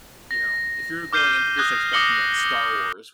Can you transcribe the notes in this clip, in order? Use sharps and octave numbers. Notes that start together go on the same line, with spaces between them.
A#6
D6 F6 G6 C7 D#7 G7
D6 D#6 F#6 G#6 A#6 G7
D6 D#6 A#6 C#7 F#7 G7